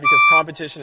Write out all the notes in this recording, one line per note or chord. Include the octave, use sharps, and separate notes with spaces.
D6